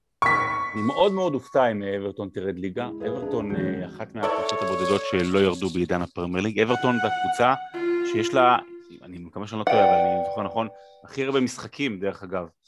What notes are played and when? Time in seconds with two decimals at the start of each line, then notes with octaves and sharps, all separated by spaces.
0.22 C#6 B6
2.75 G#3 E4
3.00 G#4 B4 E5 F5
3.22 D4 G#4
3.37 C#5
3.50 G#1 F2 C#4 F#4 G6
4.23 A4 C#5 D5 E5
6.68 F#5
7.73 F4
9.67 B4 D5 F#5 G5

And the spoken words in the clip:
אני מאוד מאוד אופתע אם אברטון תרד ליגה. אברטון אה, אחת מהקבוצות הבודדות שלא ירדו בעידן הפרמייר ליג. אברטון זו הקבוצה שיש לה, אני מקווה שאני לא טועה, אבל אני זוכר נכון, הכי הרבה משחקים, דרך אגב,